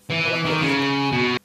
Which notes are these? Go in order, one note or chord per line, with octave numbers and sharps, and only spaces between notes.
E3
D#3
C#3
B2